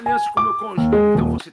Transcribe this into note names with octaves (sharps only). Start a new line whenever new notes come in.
G#5
D6
D#2
G#3
D#1